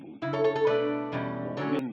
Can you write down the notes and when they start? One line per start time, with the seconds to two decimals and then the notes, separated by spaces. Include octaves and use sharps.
0.22 F#2 C#3 E4
0.33 A4 C#5
0.44 A4 C#5
0.55 A4 C#5
0.67 B2 A3 D4 B4 D5
1.12 E2 B2 G3 C#4
1.57 D3 F#3 C#4 A4 C#5